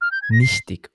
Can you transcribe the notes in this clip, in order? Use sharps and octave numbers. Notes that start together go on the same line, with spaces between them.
F6
G6
G#6
A#6
C7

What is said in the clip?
nichtig.